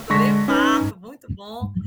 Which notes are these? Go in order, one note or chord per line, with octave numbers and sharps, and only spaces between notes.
D3 G#3 C#6 A#6 B6
C#4 D#4 B4